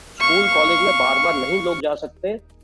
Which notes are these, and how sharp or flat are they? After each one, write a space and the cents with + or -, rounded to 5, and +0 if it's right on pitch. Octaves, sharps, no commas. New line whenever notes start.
F5 +0 C#6 +0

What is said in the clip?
स्कूल कॉलेज में बार बार नहीं लोग जा सकते,